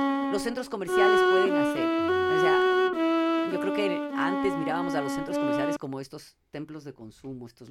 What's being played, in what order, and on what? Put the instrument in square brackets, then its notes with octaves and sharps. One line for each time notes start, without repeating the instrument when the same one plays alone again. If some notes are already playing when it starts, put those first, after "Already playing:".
Already playing: [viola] C#4
F#4
D4
E4
F#4
E4
D4
C#4
C#4
D4